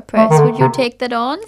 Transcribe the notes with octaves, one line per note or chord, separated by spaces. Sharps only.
A3
D#3
D3
C3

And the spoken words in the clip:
press, would you take that on?